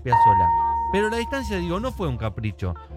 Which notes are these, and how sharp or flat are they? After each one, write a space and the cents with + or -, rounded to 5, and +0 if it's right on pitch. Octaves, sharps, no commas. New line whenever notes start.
A#5 -15